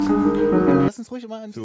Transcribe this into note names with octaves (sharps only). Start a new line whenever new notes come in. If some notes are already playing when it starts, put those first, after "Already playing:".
Already playing: G2
G#3
D#3
D#3
F#3
C#3